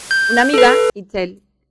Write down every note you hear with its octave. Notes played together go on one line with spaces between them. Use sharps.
G6
A4 B4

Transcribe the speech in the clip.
una amiga, Itzel,